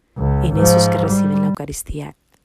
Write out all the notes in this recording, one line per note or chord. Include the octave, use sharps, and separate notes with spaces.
C#2
G#2 F3
G3